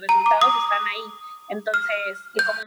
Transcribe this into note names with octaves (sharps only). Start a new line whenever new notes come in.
A#5
D6
D#6
F6
G6